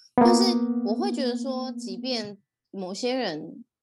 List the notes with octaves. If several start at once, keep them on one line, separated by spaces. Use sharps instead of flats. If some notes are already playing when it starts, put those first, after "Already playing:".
A#3 B3